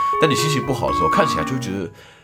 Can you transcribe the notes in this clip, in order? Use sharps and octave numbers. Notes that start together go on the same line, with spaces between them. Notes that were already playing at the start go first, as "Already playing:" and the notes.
Already playing: C#6
G#4
F4
F4
D4 C#6
C#6
A#3 D6
C#4